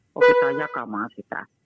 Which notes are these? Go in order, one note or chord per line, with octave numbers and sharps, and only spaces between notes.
B4